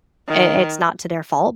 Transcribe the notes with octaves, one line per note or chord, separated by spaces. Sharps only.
D#3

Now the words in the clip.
it's not to their fault.